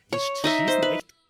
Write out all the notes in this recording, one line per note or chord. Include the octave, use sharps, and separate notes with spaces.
C#5
D#4 D#5 E5
C5
B4